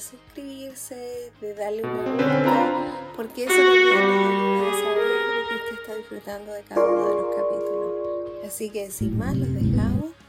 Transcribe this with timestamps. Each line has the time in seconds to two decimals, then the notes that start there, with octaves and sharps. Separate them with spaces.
1.83 B2
2.06 C4
2.19 D3 C4 C#4 B4 C5
2.45 C4 D4 F4 A#5 B5
3.47 F#4
3.93 G3
4.61 G#4
4.96 A#4
6.76 F4 G#4 A#4 D5 C6 C#6
9.01 A2
9.17 F#2
9.30 C3
9.60 G#1 D#2 A2 C#3
9.73 C2 G2 B2 B3